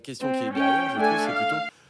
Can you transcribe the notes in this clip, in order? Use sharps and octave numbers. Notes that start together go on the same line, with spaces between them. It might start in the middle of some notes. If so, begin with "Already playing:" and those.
C4
C#4 G5
A3 D4 A4 G#5
F5